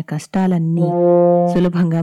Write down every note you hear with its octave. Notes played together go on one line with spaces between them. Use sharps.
F3